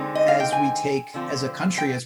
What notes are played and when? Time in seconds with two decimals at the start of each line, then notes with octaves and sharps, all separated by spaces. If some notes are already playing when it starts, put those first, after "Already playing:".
Already playing: D3 G#3 C4 D#4
0.15 D#5
0.28 F5
0.40 G5
0.52 G#5
1.14 D3 F3 C4 F4
1.78 G5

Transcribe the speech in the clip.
as we take, as a country, as